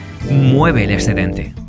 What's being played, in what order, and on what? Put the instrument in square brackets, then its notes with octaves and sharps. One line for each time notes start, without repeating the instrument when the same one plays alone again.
[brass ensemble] G1 G2 D3 F3 [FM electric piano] B2
[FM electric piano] A#2
A2
A#1 A#2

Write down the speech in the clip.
Mueve el excedente.